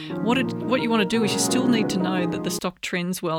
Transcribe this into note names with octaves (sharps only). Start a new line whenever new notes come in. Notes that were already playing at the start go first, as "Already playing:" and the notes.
Already playing: D#3
F3 C#4
A#2
A#3
D#4
A#4
A#3
B2 A#4
C#3
G#3 A#3
F#3
B3 F4
D#3
B4
D#4
F3 G#4
G#3